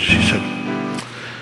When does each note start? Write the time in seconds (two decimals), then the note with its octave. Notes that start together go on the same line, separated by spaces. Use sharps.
0.09 F2 A2 E3 G3 B3 D4 F4
0.65 D3 G3 B3 E4 G4